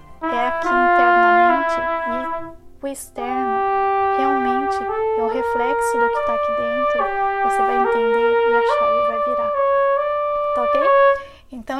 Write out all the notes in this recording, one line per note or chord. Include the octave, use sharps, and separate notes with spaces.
E4
F4
E4
G4
A4
A#4
D5
G4
A#4
D5
D5
C#5
D5
C#5